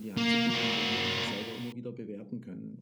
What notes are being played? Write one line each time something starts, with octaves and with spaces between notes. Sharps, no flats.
A#3
A#3 F#4